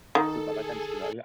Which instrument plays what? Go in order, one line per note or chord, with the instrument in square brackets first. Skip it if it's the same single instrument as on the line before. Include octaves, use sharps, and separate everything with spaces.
[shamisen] D#3 [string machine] A4
[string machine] G#4